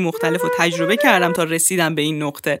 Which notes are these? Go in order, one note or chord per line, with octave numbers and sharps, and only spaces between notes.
A4
A#4
B4
C5
C#5
D5
B4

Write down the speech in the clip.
مختلف رو تجربه کردم تا رسیدم به این نقطه.